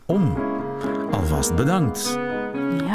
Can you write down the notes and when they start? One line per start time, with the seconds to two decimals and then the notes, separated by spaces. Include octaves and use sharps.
0.11 C#3 A#3
0.35 G#3 C#4 E4
0.59 C#3
0.84 G#3 C#4 E4
1.08 D#3 A#3
1.33 G#3 B3
1.56 D#3
1.82 G#3 B3
2.05 C#3 B3
2.30 G#3 D#4
2.53 C#3 C#4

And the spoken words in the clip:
om? Alvast bedankt. Ja.